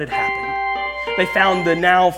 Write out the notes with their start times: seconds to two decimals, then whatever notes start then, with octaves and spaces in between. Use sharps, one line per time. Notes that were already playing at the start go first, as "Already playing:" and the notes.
0.11 G4 C6
0.43 G5
0.75 D5
1.07 A#4
1.38 G4